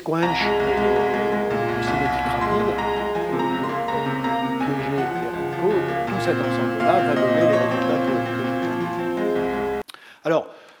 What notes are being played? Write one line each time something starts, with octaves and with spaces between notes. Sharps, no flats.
C2 A#5
G#3
C2
G#3
C2
G#3
G#3
A#2
C2
C2
C2
A#2
G#3 C6
C2
G#3 A#5
G#3
F3 G#5
C3
A#5
C#2
C6
A#3
C#2 A#5
C3
A#3 A#5
C3
C#2 G#5
C#2
F3 F#5
F3
C#2
F3
C#2
A#3
A#2
C4
A#2
A#2
A#2 F5
C4
A#2 D#5
A#2
D#5
F3 C#5
C4
A#2
A#2
C4
A#2
F3
F3
C4
G#3
C2
G#3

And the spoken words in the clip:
quench et de, euh, euh, de cinétique rapide euh, pour piéger les radicaux, tout cet ensemble-là va donner les résultats que, je vous indique. Alors,